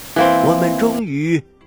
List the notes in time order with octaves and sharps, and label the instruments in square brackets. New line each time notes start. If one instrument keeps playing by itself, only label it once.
[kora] E3 A#3 C4